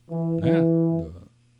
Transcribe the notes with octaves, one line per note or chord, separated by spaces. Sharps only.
E3
E3